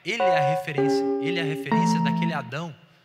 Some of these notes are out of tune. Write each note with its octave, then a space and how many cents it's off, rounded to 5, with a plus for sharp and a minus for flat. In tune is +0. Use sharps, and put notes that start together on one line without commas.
C#5 -25 F#5 +0 B5 +0
C#4 +5 G4 +35
E3 +45 A3 +5 A#5 +5